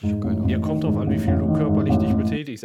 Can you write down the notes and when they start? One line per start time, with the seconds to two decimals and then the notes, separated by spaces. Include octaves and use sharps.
0.03 G#2
0.24 A1
0.44 A1
0.65 D#3
0.86 G#2
1.07 A1
1.27 A1
1.48 D#3
1.69 G#2
1.89 A1
2.10 A1